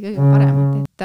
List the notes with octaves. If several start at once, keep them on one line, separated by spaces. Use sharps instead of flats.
C#3